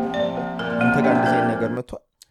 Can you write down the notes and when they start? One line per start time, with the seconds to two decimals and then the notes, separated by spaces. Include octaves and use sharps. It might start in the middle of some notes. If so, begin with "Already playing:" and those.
Already playing: C3 F3 A#3
0.14 D5
0.36 A#3
0.59 A#2 A#4
0.70 A#2
0.81 C3 A#3
0.92 D3
1.04 C3 D4
1.15 A#2
1.26 A#2 C5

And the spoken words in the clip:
አለ አንተ ጋር እንደዚህ አይነት ነገር መጥቷል?